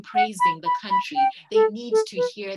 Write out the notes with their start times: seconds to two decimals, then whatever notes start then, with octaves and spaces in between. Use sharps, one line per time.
0.15 F#5
0.40 B5
0.66 B5
0.91 B5
1.16 G5
1.54 A4
1.92 A4
2.17 B4